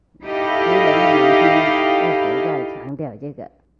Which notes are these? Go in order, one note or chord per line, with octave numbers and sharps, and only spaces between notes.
D#4 E4 G4 A4 D#5 F5